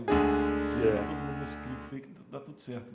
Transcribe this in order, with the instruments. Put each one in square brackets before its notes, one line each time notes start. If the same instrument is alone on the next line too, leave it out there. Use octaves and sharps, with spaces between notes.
[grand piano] D2 D3 G#3 D4 G#4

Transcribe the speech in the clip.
E, E é. todo mundo nesse clique fake, dá tudo certo.